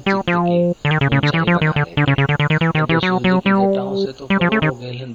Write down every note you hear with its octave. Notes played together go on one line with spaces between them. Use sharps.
G3
F3
D3
D#3
C#3
C#3
D3
E3
F3
D#3
D3
D3
C#3
C#3
D3
D3
D#3
E3
D#3
E3
F#3
F#3
G3
G3
F3
A3
D#3